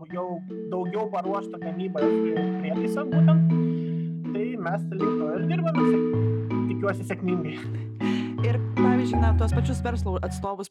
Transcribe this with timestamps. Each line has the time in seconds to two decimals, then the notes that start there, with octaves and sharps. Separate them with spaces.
0.10 F#3
0.48 A3 E4 A4
0.86 F#3
1.24 A3 E4 A4
1.62 F#3
1.98 A3 E4 A4
2.37 F#3
2.74 A3 E4 A4
3.12 E3
3.50 B3 D#4 A4
3.88 E3
4.24 B3 D#4 A4
4.63 E3
4.99 B3 D#4 A4
5.38 E3
5.75 B3 D#4 A4
6.14 A2
6.50 G#3 B3 D#4 F#4
6.89 A2
7.26 G#3 B3 D#4 F#4
7.64 A2
8.01 G#3 B3 D#4 F#4
8.38 A2
8.77 G#3 B3 D#4 F#4
9.13 E2
9.52 C#3 F#3
9.89 E2
10.27 C#3 F#3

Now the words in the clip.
jau daugiau paruoštą gamybą e, prietaisą būtent tai mes link to ir dirbame sėk tikiuosi sėkmingai. Ir pavyzdžiui na tuos pačius verslo atstovus